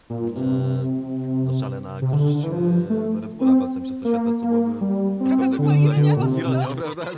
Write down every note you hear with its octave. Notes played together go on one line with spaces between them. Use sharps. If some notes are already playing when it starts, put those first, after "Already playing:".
A#2
C3
C3
D3
D3
E3
F3
A3
C4
A#3
A#3
G3
C4
D3
D3
A#2
C3
C3